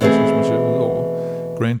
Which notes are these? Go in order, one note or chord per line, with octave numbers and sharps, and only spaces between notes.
B2 E3 A3 C4 G#4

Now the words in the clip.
altså hvis man ser ud over Grand